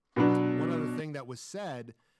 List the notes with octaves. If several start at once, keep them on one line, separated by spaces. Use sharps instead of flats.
B2 F#3 B3 D4